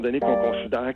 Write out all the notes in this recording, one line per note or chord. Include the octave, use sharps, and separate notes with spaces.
G3 A#3 D5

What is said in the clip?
donné qu'on considère